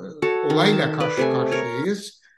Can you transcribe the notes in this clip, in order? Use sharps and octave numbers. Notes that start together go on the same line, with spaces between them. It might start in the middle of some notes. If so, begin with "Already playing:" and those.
F#4 A4 C#5 A5
D#3
A5
B4 D5
C3 A3 G#5
A#4 C#5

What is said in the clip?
olayla karşı karşıyayız.